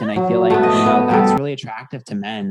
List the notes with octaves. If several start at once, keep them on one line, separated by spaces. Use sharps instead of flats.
F#3
A3 B3
D#5
B3
G3 A4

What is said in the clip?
And I feel like, you know, that's really attractive to men.